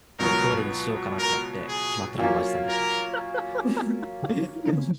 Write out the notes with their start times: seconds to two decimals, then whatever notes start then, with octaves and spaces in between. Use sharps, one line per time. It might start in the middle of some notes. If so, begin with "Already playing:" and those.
0.19 C#2 B2 F#3 B3 A#4
1.19 A#4
1.68 G#4
2.18 F#3 A#3 C#4 F4
2.68 A#4